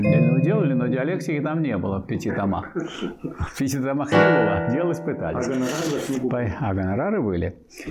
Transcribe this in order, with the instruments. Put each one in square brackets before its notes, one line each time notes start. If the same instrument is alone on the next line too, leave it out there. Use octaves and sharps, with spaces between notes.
[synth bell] D3 E3 C5 D#7
[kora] E3 D4 F#4 A#4